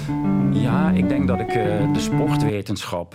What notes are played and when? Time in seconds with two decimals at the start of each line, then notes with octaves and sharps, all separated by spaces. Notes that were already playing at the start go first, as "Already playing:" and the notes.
Already playing: D2
0.09 D3
0.24 G3
0.39 C#3
0.55 A3
0.71 F#3
0.87 F#2
1.02 D4
1.18 F#2
1.33 F#4
1.49 F#4
1.65 E3
1.79 D3
1.95 A3
2.12 D3
2.27 D3